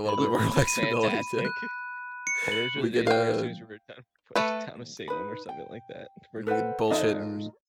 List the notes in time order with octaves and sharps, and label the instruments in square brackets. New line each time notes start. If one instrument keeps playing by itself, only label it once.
[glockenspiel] B5
D#7
F#6
C#7
F#7
[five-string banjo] F5 G5
A3 A4 B4
[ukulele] D#4 B4 B5
G5
A4 B4 C5 F#5
D#4 F4 A4 D#5